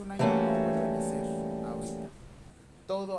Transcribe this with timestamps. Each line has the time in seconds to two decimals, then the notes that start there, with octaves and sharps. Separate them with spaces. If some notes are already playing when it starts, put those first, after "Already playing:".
0.19 E3 G3 A3 A#3 C#4 F#4